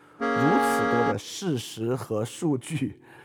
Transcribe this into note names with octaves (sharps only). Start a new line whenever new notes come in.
A#3 C#4 G#4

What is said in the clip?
如此多的事实和数据，